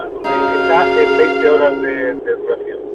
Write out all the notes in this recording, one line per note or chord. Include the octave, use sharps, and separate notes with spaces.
C#3 D#4 F#4 F5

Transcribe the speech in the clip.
estar en 20 horas de, de duración.